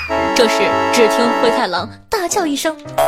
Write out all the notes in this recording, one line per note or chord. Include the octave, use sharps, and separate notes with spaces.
C#4 E4 A4 E5 A#5